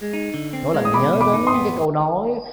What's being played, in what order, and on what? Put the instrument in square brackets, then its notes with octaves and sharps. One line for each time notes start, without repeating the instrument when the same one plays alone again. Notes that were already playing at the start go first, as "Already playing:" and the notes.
Already playing: [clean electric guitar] G#3
D#4
D3
C4
G#3
[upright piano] D#6
[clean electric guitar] B2 [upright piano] B5 D6
[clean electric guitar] B2
[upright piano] B5 D6
[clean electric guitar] D#4
[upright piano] C6 D#6
[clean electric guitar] B3